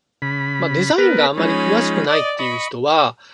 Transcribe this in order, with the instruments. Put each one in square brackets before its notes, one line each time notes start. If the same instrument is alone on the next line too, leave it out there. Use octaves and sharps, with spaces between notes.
[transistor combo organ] C#3 B5
B3 A#4 B4
[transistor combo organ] F3 G#3 D#4 [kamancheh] C#4 B5
[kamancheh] D5 D#5
[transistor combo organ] D#5 C#6 [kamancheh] B5